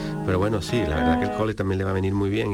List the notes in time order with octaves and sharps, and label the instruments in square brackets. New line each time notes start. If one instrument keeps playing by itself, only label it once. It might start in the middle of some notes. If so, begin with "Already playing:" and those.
Already playing: [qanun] D#3 F#3 [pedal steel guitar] G#3
[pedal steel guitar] G#3
B3
G#3